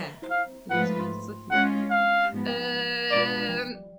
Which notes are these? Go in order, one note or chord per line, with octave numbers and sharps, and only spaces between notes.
F5
G#2 F3 A3 F4 B4 F#5
G#3 C#4 F4 F#5
F5
G#2 F3 B3
B2 G#3 D4 F4 B4 D5